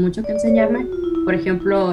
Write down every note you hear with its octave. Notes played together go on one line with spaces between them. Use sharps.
D5
D5
C#5
G#4
F#4
F4
E4
E4
E4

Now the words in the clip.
mucho que enseñarme. Por ejemplo,